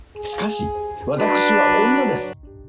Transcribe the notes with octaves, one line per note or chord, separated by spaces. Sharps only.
G#4
D4 F#4 B4
F#3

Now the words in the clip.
しかし、私は女です。